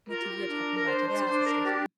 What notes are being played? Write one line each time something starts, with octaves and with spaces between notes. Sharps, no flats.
F4 A#4
G4
F4
D4
A#4
C5
C5
D4 C5
A#4
G4